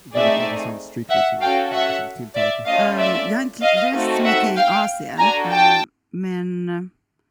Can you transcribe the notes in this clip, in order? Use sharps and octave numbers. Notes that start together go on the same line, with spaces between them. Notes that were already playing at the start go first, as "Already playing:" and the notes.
A3 C4 D#4 G#4 D5 E5
E5 F#5
C#4 F#4 A4 F5 G5
E5 F#5
D5 E5
A3 C#4 F4 D#5 F5
D5 E5
D#5 F5
A3 C4 D#4 F#4 A4
E5 F#5
F5 G5
D4 F#4 A4 G#5 A#5
G5 A5